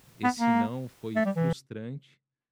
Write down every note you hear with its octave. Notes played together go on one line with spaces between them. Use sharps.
B3
A#3
A3
G3
E3